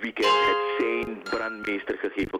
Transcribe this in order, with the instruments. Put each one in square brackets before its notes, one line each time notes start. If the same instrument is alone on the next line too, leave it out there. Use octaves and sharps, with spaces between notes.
[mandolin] G#4 C5 F5 C6
F6